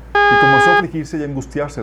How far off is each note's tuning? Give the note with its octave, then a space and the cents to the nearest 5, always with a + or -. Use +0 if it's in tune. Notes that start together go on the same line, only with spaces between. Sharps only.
G#4 -25